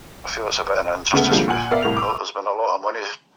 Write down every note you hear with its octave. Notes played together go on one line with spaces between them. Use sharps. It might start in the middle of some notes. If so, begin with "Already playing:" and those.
D2 C#3 G#3 A3 B3
C2 D3 F3 G3 G#3 A#3
A#2 F#5 G#5 F#7
B3 A#4 D5 E5 F5
C2 A2 A#4 F7
D6 E6